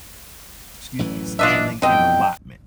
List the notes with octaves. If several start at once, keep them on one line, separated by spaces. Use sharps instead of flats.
A1 F#2 E3
D4 F4 D#5 E5
F2 B2 D3 E3 D#5 G5